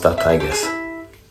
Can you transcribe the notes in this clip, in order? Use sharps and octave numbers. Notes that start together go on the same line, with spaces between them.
E5
G#4
G4
G#4
E4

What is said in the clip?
that i guess